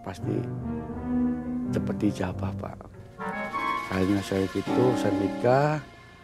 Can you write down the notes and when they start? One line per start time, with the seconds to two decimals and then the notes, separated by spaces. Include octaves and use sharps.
0.18 G2 B2 D3 F3
0.58 D#2 A3 A#3
0.91 D#2 B3
1.64 F1 B2 D3 G3
2.00 C3 F3
2.31 G1
3.18 D3 D#3 F#3 G3
3.31 G#3 C4 C#5
3.53 C#4 D#4 E4 A4 C6 C#6
4.66 G3 C#4 D#4 F#4 G4 A4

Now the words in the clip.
pasti cepat dijabah Pak akhirnya saya gitu saya nikah